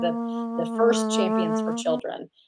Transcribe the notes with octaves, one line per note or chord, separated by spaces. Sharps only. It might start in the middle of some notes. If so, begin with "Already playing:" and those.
Already playing: A#3
A3
A#3
B3